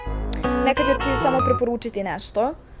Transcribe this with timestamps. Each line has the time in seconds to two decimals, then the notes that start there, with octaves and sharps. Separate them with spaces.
0.06 G#1
0.44 B1 B3 C#4
0.77 A1 B4 C5
1.00 F#4 A4 A#4
1.21 E3
1.39 F#2 D#6